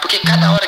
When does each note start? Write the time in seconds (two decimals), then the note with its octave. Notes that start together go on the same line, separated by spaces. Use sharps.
0.24 E3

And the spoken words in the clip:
porque cada hora